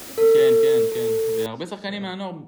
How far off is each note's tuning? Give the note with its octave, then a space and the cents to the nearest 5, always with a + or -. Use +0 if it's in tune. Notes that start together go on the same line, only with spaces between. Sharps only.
A4 +40
A4 +25